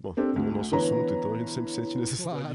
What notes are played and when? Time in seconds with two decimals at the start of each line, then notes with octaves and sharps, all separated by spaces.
0.17 C4 D4 G4 A4
0.36 D2
0.71 D3 E3 B3 B4 C#5 A#5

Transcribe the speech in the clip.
Bom, não é o nosso assunto, então a gente sempre sente necessidade claro.